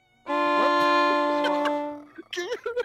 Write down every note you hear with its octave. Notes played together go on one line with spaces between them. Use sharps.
D4 F4